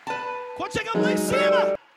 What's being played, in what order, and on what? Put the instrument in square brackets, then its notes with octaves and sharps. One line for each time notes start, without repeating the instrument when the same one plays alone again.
[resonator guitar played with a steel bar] B4 A5
[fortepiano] F#3 G#3 D#4
[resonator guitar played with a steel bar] G3 A4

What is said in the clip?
Quando chegamos lá em cima,